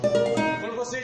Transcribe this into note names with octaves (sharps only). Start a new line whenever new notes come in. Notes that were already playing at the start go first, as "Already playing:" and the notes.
D5
A#4
F5
D#4